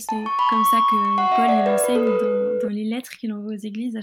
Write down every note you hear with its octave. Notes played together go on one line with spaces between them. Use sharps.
A5
C#6
B5
C#6
C#6
C#6
C#6
F#5
E5
D5
B4
B4
A4
B4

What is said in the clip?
C'est comme ça que Paul il enseigne dans, les lettres qu'il envoie aux églises à